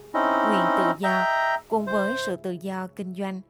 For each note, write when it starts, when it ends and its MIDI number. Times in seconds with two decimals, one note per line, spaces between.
0.14 0.91 60
0.14 0.91 61
0.14 0.91 63
0.14 0.91 64
0.14 0.91 75
1.04 1.55 75
1.04 1.55 76
1.04 1.55 79
1.04 1.55 82
1.87 2.28 72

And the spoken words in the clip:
Quyền tự do cùng với sự tự do kinh doanh,